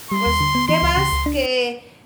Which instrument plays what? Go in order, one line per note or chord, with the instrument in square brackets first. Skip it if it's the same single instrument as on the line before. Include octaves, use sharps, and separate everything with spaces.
[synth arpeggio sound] G3 [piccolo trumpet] C6
[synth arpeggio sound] D#2
D3
B3
[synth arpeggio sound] E3 [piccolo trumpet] C6
[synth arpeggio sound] C#2
C#3
C#2
D4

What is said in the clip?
pues, ¿qué más? Que